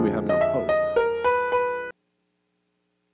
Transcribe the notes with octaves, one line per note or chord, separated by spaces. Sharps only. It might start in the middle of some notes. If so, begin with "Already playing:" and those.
Already playing: F2 D3 F3 G#3
D#5
E5
D#5
A#4
B4
B4